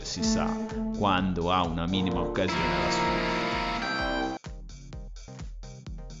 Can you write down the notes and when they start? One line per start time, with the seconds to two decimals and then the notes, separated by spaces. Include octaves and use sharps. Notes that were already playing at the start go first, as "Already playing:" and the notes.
0.18 A3
1.91 A#2 D3
2.49 F3 A#3 D#4 E4 A#5
3.82 C2 G5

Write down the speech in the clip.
si sa quando ha una minima occasione la sfrutta